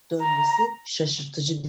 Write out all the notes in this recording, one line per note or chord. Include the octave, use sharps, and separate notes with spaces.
A#5